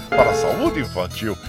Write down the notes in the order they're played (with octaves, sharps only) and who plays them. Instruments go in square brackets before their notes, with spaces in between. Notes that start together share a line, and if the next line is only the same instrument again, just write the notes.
[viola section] A3 [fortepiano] G#4 F5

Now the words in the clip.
para a saúde infantil.